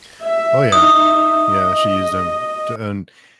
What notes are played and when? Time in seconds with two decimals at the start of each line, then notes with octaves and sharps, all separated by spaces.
0.24 E5
0.72 D#4 E5 D#6
1.45 D#5